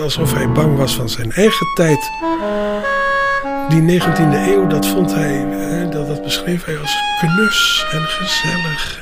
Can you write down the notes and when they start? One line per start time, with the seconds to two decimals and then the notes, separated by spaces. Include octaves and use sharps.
0.16 D2 C3 E3 F#3 A3 A#3
1.47 C#6
1.88 A5
2.22 E4
2.40 G#3
2.83 C#5
3.44 C#4
4.00 G2 F#4
6.85 G#5
7.30 F6
7.77 D#5
8.31 A#5